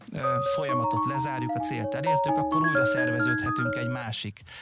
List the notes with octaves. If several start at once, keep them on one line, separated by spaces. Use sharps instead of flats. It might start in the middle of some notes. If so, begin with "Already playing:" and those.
C#5 D#6
C#5
D#4 C#6
A#5
D#4 C#6
D#4 A#5
D#4
F5
D#4 G#5
C#5
C#5 A#5
D#4 G#5
D#4 C#6
G#6
C#5 F6
D#4 G#6
D#4 F6
G#6
D#4 D#6
F6
C#5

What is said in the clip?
folyamatot lezárjuk, a célt elértük, akkor újra szerveződhetünk egy másik